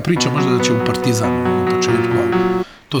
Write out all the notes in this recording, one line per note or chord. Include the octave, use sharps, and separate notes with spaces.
B2
F#3
B3
F#3
B3
B2
F#3
F#3
A#2
A#2
F#3